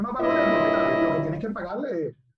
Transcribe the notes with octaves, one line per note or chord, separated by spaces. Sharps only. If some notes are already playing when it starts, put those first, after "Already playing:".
G2 A#2 E4 C#5 D#5